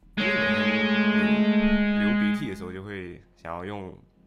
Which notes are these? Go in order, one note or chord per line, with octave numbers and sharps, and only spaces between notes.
G#3 A3 C#5